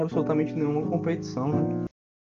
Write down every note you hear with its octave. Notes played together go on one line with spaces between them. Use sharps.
B2 G#3 D4
G#2 D#3 F#3
A#2 F3 B3 D#4